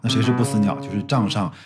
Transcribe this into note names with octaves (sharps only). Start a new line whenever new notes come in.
C3
B2
C#3
D#3